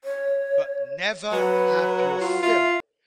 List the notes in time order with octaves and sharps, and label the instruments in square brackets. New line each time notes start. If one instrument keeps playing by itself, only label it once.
[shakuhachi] C#5
[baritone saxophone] F#3 [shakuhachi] B4
[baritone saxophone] F4 [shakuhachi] F#4
[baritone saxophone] F4 [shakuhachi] E5